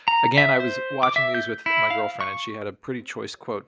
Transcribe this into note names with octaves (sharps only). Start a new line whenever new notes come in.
A#5
E5
C5
D6
E5
G6
E4
F5
C#6